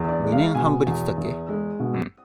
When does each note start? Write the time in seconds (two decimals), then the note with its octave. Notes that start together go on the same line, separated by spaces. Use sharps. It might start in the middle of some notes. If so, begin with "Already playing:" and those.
Already playing: E2
0.08 D5
0.24 G#3
0.32 F5
0.55 B2 G#5
0.86 E2
1.18 E2
1.49 G#3
1.80 B2